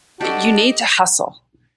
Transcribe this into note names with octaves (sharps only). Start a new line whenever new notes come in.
D4 F#4 G4 A4 D#5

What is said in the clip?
you need to hustle.